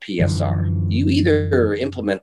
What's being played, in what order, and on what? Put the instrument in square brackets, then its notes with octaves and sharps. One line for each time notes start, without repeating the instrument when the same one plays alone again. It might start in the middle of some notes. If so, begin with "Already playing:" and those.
[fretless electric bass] F#2 D3 E3 F3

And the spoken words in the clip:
PSR you either implement